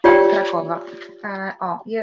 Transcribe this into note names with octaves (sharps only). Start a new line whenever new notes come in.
F4 G4 C#5 D5 G5